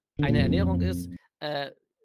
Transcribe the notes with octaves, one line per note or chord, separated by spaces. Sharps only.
D3
A#2
F2